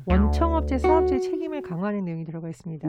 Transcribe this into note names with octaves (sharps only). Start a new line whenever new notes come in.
D2
F#4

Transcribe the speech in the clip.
원청업체, 사업자의 책임을 강화하는 내용이 들어가 있습니다.